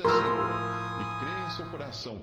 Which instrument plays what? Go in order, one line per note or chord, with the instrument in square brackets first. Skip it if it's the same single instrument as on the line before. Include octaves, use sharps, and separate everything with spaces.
[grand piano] A2 F3 [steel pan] A#4 [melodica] G#5 D#6 [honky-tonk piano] C6 E6